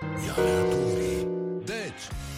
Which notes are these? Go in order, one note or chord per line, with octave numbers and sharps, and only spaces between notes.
G2 D#3
F3 D4 F#4 A#4 B4 D#5